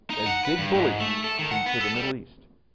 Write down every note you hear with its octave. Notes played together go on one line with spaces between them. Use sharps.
D#4
F#5
B4
G2
G#2
A3
A4
D#3
F#5
B3
A4
G3